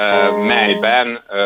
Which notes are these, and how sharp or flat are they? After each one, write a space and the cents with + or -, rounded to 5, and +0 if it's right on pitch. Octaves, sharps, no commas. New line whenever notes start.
G#3 +0 A#5 -25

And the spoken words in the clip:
melyben